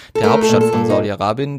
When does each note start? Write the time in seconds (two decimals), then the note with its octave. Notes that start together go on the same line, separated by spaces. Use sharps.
0.15 A4
0.23 A3 A#4
0.42 A4
0.49 A#2
0.61 A4
0.73 A#2
0.90 D#4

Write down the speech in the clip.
der Hauptstadt von Saudi-Arabien.